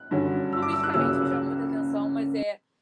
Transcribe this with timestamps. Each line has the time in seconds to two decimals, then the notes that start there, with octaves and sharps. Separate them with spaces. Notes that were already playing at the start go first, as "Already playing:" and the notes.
Already playing: F#6
0.11 G2 D3 F#3 C#4
0.53 E6
0.62 D6
0.73 E6
0.83 F#6
0.94 C#2 C#3 F#3 A#3 C#4 E6